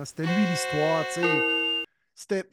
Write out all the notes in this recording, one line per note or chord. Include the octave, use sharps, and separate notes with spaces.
F#4 C5
E4 A#4 F7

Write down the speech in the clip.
hein. C'était lui l'histoire, tu sais. C'était,